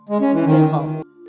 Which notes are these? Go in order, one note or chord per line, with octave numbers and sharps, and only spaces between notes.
G#3
C#4
E3
D#3